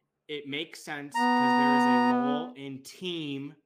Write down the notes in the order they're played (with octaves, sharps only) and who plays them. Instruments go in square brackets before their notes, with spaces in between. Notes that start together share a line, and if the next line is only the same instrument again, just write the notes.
[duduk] B3 [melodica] A#5